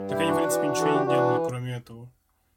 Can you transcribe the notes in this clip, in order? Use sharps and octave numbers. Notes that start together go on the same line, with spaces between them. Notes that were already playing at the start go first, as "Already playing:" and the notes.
Already playing: G2
E4 G4
E3
D4 F#4
E3
E3
A4
G4
E3 D4 F#4